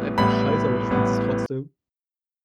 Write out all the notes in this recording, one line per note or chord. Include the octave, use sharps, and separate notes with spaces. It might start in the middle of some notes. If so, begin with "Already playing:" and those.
Already playing: A1 A2 G3 B3
A1 A2 G3 B3 B5
A1 A2 G3 B3